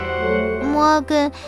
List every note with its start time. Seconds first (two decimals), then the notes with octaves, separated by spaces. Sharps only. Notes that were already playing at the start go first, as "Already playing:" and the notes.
Already playing: F#4 C5 F#5
0.20 F#3 A3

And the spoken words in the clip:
“摩根